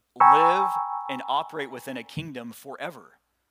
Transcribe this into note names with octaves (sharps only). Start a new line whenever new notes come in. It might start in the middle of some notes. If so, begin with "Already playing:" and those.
G5 G#5 A#5 B5 C#6 E6